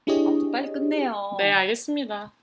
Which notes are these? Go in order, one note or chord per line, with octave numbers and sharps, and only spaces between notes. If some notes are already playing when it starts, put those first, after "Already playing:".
D4 E4 G4 G#4 C#5 D#5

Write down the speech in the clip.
아무튼 빨리 끝내요. 네, 알겠습니다.